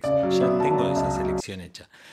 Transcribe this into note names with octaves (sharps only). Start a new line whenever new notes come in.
C#3 D5
F#3
B3 E5
F#3 A5
C#3 A#5
C#2
F#3